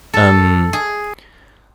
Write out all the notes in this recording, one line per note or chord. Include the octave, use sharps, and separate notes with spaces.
A4
G#4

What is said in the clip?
Ähm,